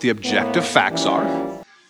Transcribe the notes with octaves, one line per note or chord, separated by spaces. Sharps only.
A2 A#3 B3
E3 F3 G3 A#3 C#4